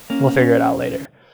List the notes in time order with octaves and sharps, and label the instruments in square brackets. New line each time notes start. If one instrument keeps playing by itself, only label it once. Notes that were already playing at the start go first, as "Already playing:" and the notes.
[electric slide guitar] A#3 [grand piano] C#4
[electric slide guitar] C#4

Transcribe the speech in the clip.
we'll figure it out later.